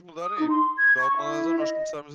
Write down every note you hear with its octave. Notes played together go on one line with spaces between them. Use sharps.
D#6
D#4
C6
G#6
C#6
E4
D#5